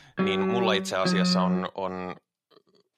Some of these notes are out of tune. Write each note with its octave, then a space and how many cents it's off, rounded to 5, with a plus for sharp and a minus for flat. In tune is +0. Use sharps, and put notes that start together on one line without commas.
F#3 +45
F#3 -45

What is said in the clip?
niin mulla itse asiassa on, on